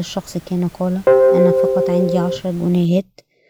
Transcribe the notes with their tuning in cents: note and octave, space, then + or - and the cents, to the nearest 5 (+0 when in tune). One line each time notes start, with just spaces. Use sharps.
G4 +0 C5 +0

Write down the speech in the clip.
الشخص كان قال أنا فقط عندي عشر جنيهات